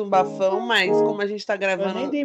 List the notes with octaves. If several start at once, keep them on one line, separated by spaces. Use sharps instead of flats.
D#3 G#3 C#4 G#4
F#4
D#3 A#3 D#4 G#4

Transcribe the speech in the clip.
um bafão, mas como a gente tá Eu gravando. nem dei